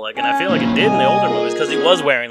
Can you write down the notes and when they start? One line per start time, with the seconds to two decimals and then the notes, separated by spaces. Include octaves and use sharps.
0.17 C#4 G#5
0.49 A#1 F#3 A#3
0.80 C2 A#3 D#5 G#5
1.28 F4 G#4 A#4
1.65 B3 C#4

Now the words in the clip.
Like, and I feel like it did in the older movies because he was wearing